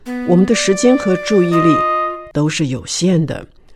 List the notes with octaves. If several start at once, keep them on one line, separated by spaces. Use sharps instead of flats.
B3
D5
F4 D#5